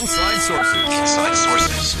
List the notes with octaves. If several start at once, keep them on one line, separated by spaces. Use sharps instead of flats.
E4
D4
E4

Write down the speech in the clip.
Inside Sources. Inside Sources.